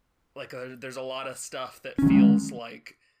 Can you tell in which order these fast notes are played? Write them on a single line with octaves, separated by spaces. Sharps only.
C#4 D#3 F#3 G#3